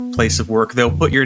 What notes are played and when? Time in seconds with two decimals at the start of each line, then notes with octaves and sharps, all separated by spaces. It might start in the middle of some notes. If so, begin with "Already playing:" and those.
Already playing: B3
0.17 F2 D3
0.87 F2 D3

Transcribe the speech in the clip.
place of work. They'll put your